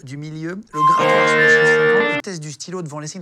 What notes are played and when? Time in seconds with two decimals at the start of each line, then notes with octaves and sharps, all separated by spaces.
0.74 C6
0.99 D#3 A#3 C5
1.38 A6
2.00 D4 A4